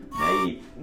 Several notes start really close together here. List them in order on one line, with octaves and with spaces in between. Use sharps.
C#6 A#5 D6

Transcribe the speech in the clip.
né? E